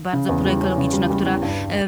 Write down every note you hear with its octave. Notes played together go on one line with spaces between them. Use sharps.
C#3
E2
G3
C#4
C#3
G3
G3
G3
G2